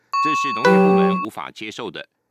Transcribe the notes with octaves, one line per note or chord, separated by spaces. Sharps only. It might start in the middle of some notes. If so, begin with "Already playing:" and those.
C#6
F#3 G4 B4